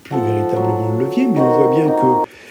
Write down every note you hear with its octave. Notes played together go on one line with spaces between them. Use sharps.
F3 A4 F#5
F#3
D#3 C4 F#4
A#3 D#4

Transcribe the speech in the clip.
plus véritablement le levier, mais on voit bien que